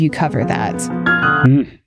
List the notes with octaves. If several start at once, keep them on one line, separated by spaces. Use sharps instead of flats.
B3
G#3
F3
B3
B3
F3
F4 F6 G#6
D3 D#6 F#6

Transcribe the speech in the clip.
you cover that. Mm.